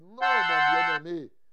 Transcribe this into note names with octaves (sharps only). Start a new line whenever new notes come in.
F#5 A5 C6 E6 G6